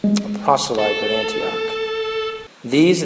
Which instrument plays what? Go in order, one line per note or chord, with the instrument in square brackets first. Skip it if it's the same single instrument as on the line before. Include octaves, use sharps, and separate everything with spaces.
[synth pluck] G#3
[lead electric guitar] A4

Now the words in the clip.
a proselyte of Antioch. These